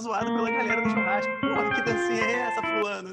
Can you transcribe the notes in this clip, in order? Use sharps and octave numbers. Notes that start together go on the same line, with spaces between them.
A#3
A#4
F5
A3
C5
C#4
G#4
G5
F4
C5
A5
E4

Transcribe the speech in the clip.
zoado pela galera no churrasco. Porra, que dancinha é essa, fulano?